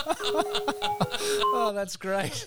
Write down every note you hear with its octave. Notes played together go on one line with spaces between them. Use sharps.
G#4
F#5
G#5
B4
G#4
C6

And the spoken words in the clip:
Oh, that's great.